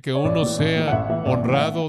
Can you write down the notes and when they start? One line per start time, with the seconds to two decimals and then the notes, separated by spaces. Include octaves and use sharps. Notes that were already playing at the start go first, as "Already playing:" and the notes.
0.15 C#5
0.24 A1 D5
0.42 A2 E3
0.58 A1
0.75 A2 E3
0.88 F#5
0.92 A1 E5
1.09 A2 E3 E5
1.26 A1 D5
1.43 A2 E3
1.54 F#5
1.60 E5